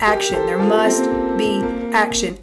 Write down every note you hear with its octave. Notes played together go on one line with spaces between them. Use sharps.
G4 A#4
A4 C5
F4 A4
A#3
C4
A#3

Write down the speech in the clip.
Action. There must be action.